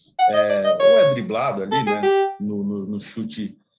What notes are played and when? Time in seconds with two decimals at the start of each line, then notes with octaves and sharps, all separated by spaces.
0.19 F#5
0.34 D#5
0.49 D5
0.64 D#5
0.80 C#5
1.71 A4
1.87 G#4
2.03 G4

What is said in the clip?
é, ou é driblado ali, né, no, no, no chute